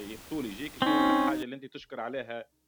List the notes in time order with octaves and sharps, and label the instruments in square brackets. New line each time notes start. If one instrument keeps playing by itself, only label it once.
[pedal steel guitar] C4 C#4 [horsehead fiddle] D#4